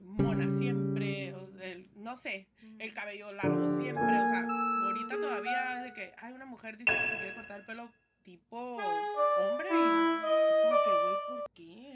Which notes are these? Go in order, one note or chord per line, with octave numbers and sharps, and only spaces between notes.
C#3 G3
D3 F3 G4
A#3 A4 G#5
E6
G#4
F#5
G#6 E7
G#4
D5
E4
D#5
D5